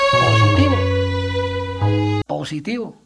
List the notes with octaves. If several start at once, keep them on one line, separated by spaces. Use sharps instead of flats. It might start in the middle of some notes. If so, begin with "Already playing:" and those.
Already playing: C#5
B2
A2
G#2
F#2
B4
G#2 G#4